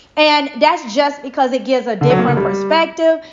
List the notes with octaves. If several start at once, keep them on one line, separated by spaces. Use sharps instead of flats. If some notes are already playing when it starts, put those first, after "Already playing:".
D3
F#3
A#3
D3
G3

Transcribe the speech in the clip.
And that's just because it gives a different perspective.